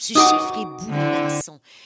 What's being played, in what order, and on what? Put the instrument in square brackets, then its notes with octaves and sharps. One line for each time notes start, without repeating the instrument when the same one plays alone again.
[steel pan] D#4 F#4 D6 [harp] D#6
[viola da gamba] D3 C4 E4